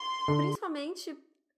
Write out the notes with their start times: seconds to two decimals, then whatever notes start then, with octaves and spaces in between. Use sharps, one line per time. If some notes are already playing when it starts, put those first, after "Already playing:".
Already playing: C6
0.28 D3